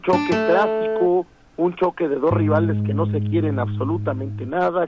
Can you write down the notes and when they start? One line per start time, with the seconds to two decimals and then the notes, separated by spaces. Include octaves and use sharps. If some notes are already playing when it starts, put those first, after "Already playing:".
0.13 D4
0.32 A3
2.31 G#2 G#3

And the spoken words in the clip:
choque clásico, un choque de dos rivales que no se quieren absolutamente nada,